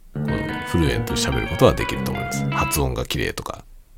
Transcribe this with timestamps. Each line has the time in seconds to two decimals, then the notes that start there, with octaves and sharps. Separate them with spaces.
0.16 D2
0.28 D#4
0.49 B3
0.86 A#2
1.10 A#3
1.32 G5
1.46 C#5
1.81 B4
1.94 C2
2.15 F5
2.34 C#2
2.52 E4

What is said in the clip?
こう、フルエントに喋ることはできると思います。発音が綺麗とか、